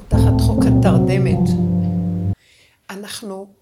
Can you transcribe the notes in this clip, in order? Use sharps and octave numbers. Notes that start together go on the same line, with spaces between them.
C#2 A2 A3 C4
A#2 F#3 C4
C3 F#3
G2 F3